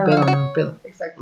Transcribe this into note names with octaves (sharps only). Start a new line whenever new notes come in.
F5
F#4
C#5
F#4
C#5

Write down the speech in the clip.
Claro. pedo o no el pedo. Exacto.